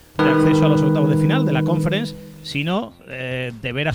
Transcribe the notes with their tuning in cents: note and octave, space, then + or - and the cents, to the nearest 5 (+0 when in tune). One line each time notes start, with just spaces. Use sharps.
D#3 +0 G#3 -45 B4 +0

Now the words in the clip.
de acceso a los octavos de final de la conference, sino eh, de ver a